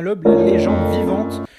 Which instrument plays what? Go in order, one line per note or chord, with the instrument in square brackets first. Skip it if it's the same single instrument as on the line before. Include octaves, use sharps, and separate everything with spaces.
[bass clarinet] F#2 [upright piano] A3 D4 F4 A#4 C#5
[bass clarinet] F2
F2
F#2